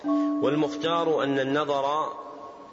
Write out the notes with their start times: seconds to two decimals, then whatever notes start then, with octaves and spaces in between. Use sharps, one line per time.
0.04 D4 E5 C#6